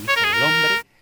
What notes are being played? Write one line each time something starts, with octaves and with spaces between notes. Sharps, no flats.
C#5
A#4
G#4
A#4